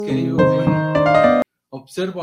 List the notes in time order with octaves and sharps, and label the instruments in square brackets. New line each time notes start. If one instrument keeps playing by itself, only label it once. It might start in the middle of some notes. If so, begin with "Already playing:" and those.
Already playing: [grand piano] G#3
C3
[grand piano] D#3 [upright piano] C5
[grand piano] D#3
[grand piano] D4 [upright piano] D5
[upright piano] F5
D#5
[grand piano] B3 [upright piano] D5